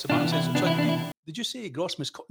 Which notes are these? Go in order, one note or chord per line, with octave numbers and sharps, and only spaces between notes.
C3 E3 B3 D4 F4
E4
C3 E3 B3 D4
E4
D4
E4